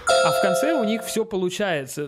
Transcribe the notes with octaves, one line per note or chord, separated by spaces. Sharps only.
C5 E5 F5 E6 F6